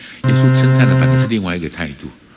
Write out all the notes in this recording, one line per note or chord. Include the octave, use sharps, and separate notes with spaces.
C3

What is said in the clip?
耶稣称赞的反正是另外一个态度，